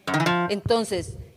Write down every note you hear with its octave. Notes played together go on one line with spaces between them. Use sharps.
F#2
D#3
E3
F3